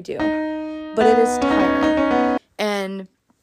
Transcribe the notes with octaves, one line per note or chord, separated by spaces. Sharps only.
D#4
B3
C#4
D#4
C#4
D#4
C#4
B3